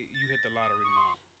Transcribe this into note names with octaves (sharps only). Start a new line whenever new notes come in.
A6
A#6
A6
D#6
C#6
C6